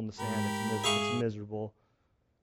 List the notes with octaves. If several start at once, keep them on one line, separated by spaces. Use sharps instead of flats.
G#2 G4 A#4 B5
G#2 G#4 E5 F5 C#6